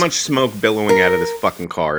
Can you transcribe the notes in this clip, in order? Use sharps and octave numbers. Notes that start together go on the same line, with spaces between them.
A#4